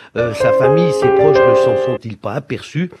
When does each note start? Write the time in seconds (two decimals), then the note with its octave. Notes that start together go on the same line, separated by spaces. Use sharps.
0.18 D5
0.40 C5
0.63 G#4
1.02 G4
1.19 D5
1.35 C5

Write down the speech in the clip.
euh, sa famille, ses proches ne s'en sont-ils pas aperçus?